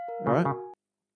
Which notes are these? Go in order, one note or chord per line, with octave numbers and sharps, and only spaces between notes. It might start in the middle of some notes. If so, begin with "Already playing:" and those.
Already playing: F5
A#4
C#3 F#4
C#3 G#5